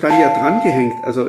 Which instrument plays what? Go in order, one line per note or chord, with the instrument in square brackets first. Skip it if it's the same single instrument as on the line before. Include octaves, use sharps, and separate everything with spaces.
[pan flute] F5 [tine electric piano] A5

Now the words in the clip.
dann ja dran gehängt. Also